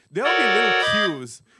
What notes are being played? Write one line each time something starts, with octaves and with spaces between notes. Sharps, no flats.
F#4 A4 A#4 C#5 D5 F#5
D#5 B5 D6 D#6 G6 G#6